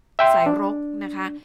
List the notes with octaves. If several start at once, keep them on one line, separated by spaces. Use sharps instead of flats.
E5 G5 C6
D4